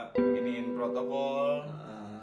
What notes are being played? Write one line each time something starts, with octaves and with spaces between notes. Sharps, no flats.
B3 G4 B4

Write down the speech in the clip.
iniin protokol Heeh.